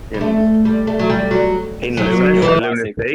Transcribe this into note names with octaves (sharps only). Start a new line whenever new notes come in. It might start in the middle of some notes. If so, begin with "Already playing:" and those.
G3
A3
G3
A3
F#3
G3
F#3
F#3
E3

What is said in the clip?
In in that Lunas, something Lunas classic?